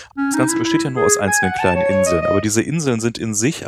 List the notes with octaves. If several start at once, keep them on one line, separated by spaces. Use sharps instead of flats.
C#4
D#4
E4
E4
G#4
G#5
F#5
A5
C#5
C#5
D#5
D#5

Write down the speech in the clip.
Das Ganze besteht ja nur aus einzelnen kleinen Inseln, aber diese Inseln sind in sich